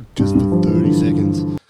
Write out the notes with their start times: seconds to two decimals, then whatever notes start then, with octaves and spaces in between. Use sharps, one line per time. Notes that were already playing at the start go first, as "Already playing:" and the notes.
0.19 G2
0.35 G2
0.52 F3
0.68 E3
0.84 D3